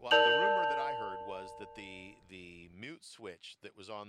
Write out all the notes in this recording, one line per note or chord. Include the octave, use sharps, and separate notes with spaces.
A#4 D5 A5 G6 F7 F#7